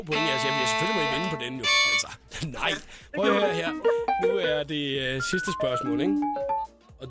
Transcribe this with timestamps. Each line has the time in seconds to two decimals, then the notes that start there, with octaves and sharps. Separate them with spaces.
0.11 A3
1.63 D5 C#6
3.23 C#4
3.41 G#4
3.67 D#4
3.84 A#4
4.08 G5
4.23 A#4
4.43 B4
5.04 A6
5.20 F6
5.33 F#6
5.47 C6
5.60 D#5
5.74 E6
5.86 D4
6.06 D4
6.22 G#5
6.36 C#5
6.49 A5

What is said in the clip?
point, altså, jeg, selvfølgelig må I vinde på den jo. Altså, nej. Prøv at høre her. Nu er det øh, sidste spørgsmål, ikke? Og